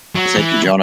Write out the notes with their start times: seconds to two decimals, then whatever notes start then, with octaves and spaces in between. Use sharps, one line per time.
0.15 F#3
0.38 E3